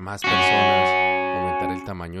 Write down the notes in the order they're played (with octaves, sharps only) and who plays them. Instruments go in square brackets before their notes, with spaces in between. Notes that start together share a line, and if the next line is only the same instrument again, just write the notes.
[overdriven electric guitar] C#4 F#4